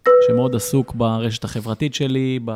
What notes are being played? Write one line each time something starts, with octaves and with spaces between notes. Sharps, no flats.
B4 E6 A#6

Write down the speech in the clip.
שמאוד עסוק ברשת החברתית שלי,